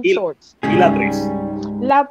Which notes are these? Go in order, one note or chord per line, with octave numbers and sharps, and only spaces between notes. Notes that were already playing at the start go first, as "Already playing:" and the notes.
C#2 G#2 G3 C#4 G#4